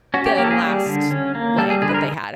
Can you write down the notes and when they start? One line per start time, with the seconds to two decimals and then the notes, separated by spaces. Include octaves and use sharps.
0.14 C#4 F#4
0.26 G4
0.37 A#3 G4
0.44 A4
0.51 G#4
0.62 G3
0.86 D3
1.11 C#4
1.35 A#3
1.58 G3 A4
1.70 G#4
1.82 D3 G#4
1.89 B4
1.94 A#4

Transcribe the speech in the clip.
the last leg that they had.